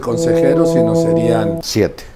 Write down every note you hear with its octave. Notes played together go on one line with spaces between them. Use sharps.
E3